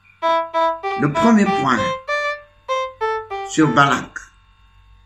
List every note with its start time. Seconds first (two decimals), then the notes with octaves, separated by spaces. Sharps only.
0.23 E4
0.54 E4
0.84 G4
1.15 E4
1.46 G4
1.78 C5
2.09 D5
2.69 C5
3.01 A4
3.31 G4
3.62 A4